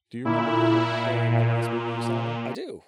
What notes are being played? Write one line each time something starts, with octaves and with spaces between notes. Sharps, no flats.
A#2 E4
A#2